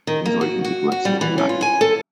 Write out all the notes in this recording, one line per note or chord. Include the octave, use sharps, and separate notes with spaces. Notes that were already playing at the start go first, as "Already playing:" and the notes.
D#3
A#3
F#4
F#4
F#4
G3
E3
C#4
F4
G#5
A4